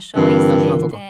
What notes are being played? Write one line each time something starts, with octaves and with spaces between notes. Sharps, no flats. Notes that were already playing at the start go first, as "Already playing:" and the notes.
G2 D3 E3 C4 F4 A#4